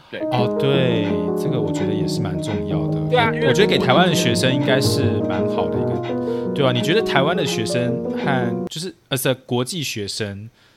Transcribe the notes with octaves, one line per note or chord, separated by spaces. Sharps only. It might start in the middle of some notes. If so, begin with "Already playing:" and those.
D#4
G#3
A#4
F3
D4
G#3
F#4
D#3
D4
F#3
D#3
D#3
D#4
G#3
D#3
D#3
D#4
A#3
A#4
F#3
G#3
F3
D#4
A#2
D4
G#3
A#2
A#2
D#4
G#3
A#4
B2
F4
B3
A#4
F#3
D#4
G#3
F#4
F3
G#4
F4
D5
A#3
B3
F#3
F4